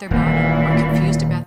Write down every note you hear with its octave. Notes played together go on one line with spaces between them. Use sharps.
D#1 A#2 E3 A#3